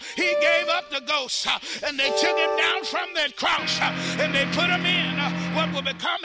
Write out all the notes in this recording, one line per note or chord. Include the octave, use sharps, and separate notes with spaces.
D5
G4 A4 D5
F2 D#4